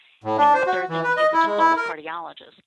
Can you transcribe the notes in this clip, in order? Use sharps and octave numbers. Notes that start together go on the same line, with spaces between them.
A2
D4
C5
F#4
E3
B4
D#5
E4
G#3
E4
A#4